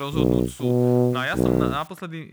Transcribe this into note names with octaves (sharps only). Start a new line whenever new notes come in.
B1
B2
B1